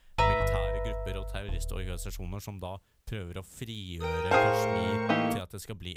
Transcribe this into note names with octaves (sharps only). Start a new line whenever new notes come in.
G#1 B4 E5 A#5
G1
D#1
A#4 G5 D#6
A2 G#4 C5 F5 G5 A5 C#6
E3 A#3 D#4 G4